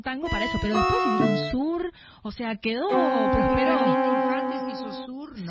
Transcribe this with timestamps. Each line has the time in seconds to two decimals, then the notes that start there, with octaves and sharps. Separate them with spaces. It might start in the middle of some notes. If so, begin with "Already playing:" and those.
0.23 E4 B5
0.74 F#4 F5 D#6 E6
1.20 D3 E5
2.89 C4 C#4